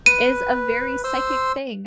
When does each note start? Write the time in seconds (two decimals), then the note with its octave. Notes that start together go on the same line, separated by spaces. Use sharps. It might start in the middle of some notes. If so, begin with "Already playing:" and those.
0.06 B4 D#7
1.04 C5 C6 E6